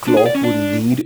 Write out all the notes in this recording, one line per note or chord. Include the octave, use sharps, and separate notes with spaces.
D4
G#4
D5
C#4
D4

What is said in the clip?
Klopp would need